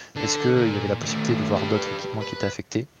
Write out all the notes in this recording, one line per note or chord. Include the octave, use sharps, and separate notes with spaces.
D3 A4
A#2
D#3 A3
G4 B4
B4